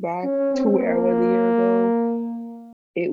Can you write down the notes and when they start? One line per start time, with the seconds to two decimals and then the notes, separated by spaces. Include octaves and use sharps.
0.24 C#4
0.53 C4
0.82 A#3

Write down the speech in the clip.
back to where I was a year ago, it